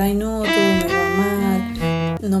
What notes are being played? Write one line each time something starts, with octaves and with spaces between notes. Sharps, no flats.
E4
G4
A#3
E3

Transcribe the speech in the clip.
ay no, todo me va mal, no